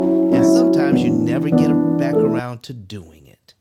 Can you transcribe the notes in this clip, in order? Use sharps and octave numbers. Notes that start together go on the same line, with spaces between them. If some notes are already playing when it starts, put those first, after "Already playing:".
Already playing: F#3 C#4 E4
F#3 C#4 E4
E3 B3 D4
E3 B3 D4
A3 E4 A4